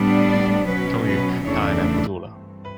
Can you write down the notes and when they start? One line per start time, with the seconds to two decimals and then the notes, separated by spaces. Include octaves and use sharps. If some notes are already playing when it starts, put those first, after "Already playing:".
Already playing: A2 G3 B3 D4
0.28 D5
0.67 B2 F#3 C#4 B4
1.07 B4
1.45 E2 C#3 E3 A3 D4 C#5